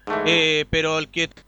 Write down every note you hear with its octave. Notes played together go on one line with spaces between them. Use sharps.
G#2 E3 A3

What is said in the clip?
eh, pero el que